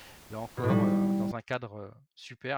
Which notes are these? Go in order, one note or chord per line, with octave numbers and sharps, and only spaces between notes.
B2
A2
G3